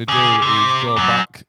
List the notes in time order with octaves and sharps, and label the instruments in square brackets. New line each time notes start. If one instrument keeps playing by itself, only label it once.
[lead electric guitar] C#3 G#4 [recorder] D6
[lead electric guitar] C3
F#2 F#3